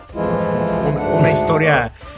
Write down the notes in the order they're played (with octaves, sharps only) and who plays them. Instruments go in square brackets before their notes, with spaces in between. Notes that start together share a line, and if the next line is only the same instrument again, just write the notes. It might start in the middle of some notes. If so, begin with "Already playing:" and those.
[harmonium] F2 E3 F3 G#3 E4 F4
D2 G#2 A3 D4 F#5
A#3 C#5 D5